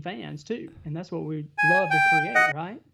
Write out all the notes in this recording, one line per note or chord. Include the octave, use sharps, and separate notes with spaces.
G#5
G5
D#5 F#5